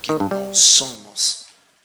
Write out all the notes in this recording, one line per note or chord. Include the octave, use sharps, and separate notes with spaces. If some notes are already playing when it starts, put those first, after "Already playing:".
D#3
G2
G3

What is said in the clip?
que no somos.